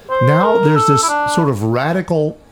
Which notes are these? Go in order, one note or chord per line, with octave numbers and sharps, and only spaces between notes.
C5
A#4
A4
E4
D4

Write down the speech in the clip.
now there's this sort of radical.